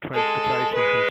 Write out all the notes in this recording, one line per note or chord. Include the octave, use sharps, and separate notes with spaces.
G#3 A4
G#3 B4